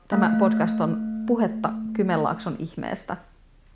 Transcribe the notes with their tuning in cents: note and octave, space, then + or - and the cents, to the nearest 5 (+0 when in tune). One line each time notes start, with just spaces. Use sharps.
A3 +0 F5 +5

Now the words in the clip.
Tämä podcast on puhetta Kymenlaakson ihmeestä.